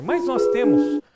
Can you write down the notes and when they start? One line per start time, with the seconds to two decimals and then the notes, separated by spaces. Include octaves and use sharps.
0.08 F4
0.36 G#4 B4
0.64 D4